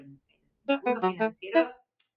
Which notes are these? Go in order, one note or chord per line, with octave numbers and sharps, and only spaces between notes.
C#4
B3
F#3
A3
E4